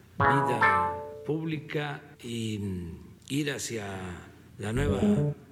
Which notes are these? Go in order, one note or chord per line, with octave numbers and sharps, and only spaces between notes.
C#3 E3
A4 C5 D5
F#1
G2
G#3
D3